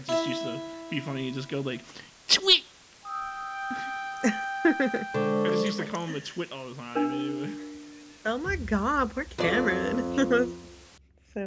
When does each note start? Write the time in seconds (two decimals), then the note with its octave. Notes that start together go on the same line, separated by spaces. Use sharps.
0.09 E4 E5
3.05 G5 D#6 E6
5.14 D3 G#3 C5 C#6
6.95 D4 A#4
9.38 F2 D5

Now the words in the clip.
just used to be funny and just go like tweet. I just used to call him a twit all the time. Anyway, Oh my god, poor Cameron. so